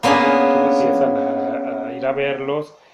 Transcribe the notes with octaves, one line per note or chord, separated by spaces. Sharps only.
A#3 B3 C#4 D4 G#4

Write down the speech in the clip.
que Pues sí. empiezan a, a ir a verlos